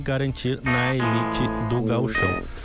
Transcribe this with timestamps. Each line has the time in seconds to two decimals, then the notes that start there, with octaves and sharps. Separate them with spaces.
0.66 A3 A#3 D#4
1.00 A2 E3 F3 G#3
1.79 A2
2.15 F1 F#2 D#5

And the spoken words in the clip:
garantir na elite do gauchão.